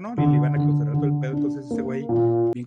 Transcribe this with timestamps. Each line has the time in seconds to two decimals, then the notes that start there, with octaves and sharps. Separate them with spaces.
0.18 D3
0.56 D3
0.94 D3
1.33 D4
1.71 A#3
2.09 A#2